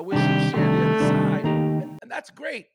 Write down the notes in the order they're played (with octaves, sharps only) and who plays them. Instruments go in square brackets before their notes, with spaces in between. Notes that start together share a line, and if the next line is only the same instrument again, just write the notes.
[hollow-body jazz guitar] C3 D#3 G3 D4 [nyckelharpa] G4
[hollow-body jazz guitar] C3 D#3 G3 D4 [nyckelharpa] A3
[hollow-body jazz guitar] C3 D#3 G3 D4
D#3 A#3 D#4 G4